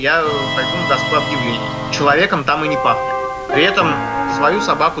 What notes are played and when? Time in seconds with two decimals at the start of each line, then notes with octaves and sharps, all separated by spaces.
0.25 A2 C3 D#3 E5 B5
2.65 G4 C5
3.49 F4 G4 C#5
3.81 A1 C#4 A#4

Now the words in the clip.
я пойду на доску объявлений. Человеком там и не пахнет. При этом Свою собаку,